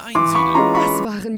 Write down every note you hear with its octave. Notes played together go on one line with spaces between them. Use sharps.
E3 C6 D6
B5 C#6
G#3 C#4 F4 A#5 C6
B5 C#6